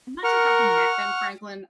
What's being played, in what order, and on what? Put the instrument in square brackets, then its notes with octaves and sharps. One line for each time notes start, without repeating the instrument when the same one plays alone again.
[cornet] A#4 [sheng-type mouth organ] F#5 C#6 F6